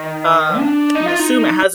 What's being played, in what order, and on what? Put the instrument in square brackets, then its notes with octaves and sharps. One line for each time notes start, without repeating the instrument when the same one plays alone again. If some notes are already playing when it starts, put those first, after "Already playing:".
Already playing: [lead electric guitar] D#3
D4
D#4
F4
D#4